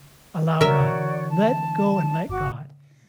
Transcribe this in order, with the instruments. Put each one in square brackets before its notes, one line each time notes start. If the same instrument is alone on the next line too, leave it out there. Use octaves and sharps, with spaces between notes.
[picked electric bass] D3 F#3 G3 [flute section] F#4 C#5 D5 [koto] A#4 E5
[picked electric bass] D3 E3
[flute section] A5
[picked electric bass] G1 [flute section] F#4 D6